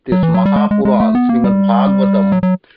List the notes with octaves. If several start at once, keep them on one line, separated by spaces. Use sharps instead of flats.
F#3
E3
F#3
G3
G#3
G#3
G#3
A3
B3
A#3
G3
F#3
F#3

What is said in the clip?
this Mahapuran, Srimad Bhagavatam,